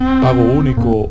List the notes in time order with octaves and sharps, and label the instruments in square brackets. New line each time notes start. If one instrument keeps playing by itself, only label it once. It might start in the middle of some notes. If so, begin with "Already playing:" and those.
Already playing: [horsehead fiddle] C4
[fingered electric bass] A#2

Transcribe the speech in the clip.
pago único.